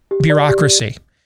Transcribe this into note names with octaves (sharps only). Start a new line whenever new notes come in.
G4
D5
G4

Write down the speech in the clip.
bureaucracy,